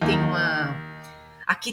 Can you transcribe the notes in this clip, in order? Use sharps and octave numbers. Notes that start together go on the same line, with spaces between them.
D#2 D#3